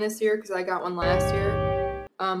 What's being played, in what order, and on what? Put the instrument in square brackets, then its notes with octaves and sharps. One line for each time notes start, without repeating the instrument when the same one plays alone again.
[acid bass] B1 [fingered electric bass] F#2 A2 D#3 [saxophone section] G4 [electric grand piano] C#5